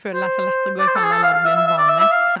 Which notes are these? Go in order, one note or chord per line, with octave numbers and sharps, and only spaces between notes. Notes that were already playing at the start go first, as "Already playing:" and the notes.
C5
D5
C5
A4
G#4
A4
F5
F5
E5
E5
E5
D5
E5
E5
F5